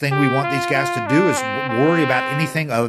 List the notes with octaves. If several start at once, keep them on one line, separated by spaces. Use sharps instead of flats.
G4
F4
F4
D4
C4
C4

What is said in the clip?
thing we want these guys to do is worry about anything other